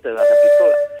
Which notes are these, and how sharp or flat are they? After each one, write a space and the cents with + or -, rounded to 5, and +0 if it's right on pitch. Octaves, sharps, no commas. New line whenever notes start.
D5 -10